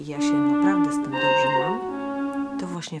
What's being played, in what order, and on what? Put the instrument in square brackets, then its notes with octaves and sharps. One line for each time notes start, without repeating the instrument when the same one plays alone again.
[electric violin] D4
C5 A#5
F#4
C#4